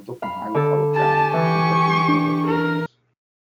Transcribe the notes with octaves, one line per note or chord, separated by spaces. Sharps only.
F5 B5
D3 A4
G4 G#5 A5
E3 C#6
D4
A#4